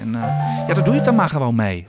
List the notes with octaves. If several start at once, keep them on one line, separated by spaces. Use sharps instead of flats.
D3 F5 G5
G5 A5
A#3
D5 E5
D3
C#5 D#5
G3 B4